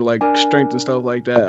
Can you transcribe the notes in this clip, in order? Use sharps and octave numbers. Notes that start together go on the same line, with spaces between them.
D4 A#4 G#5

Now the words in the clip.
like strength and stuff like that.